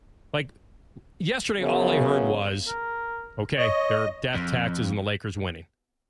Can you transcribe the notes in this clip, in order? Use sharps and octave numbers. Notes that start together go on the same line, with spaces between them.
F#2 C#3 B3
A#4
C#5 D#5
F2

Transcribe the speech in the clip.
Like yesterday, all I heard was, okay, there are death taxes and the Lakers winning